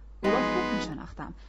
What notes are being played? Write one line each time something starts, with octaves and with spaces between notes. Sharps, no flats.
F3 F#3 G#3 B3 D#4 D#5 C6